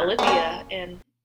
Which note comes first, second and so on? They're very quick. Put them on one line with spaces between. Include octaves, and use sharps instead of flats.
B3 A#3 C#4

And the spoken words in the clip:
Olivia and